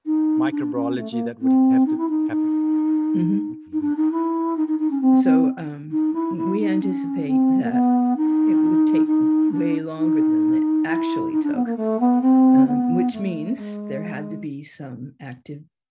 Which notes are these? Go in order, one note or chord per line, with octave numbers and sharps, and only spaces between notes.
D#4
D4
C#4
A3
A#3
C4
D#4
E4
D#4
D#4
D#4
D4
D#4
E4
D#4
D#4
D#4
C#4
C4
C4
D#4
E4
E4
D#4
C#4
C4
A#3
B3
D#4
D#4
D4
D#4
E4
D#4
D4
B3
A#3
A3
B3
C4
B3
A3
G#3